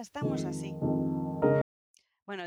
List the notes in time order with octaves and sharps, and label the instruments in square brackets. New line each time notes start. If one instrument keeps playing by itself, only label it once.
[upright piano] F2 D#3 G#3
F2 D#3 G#3
[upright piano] C#3 G#3 C#4 [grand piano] A#4 D#5